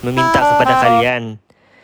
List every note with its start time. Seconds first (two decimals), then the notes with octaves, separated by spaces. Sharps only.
0.17 E4
0.41 D4
0.66 C4
0.84 A#3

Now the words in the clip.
meminta kepada kalian